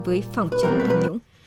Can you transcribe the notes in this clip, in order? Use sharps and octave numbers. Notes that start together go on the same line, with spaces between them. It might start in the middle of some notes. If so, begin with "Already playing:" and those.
Already playing: A#2 G3 A#3
B4
B2 G3 C4 A#4
B4
B4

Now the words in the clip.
với phòng chống tham nhũng.